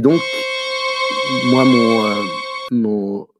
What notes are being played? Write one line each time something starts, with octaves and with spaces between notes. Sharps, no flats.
C5 C#6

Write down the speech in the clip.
donc, moi, mon mon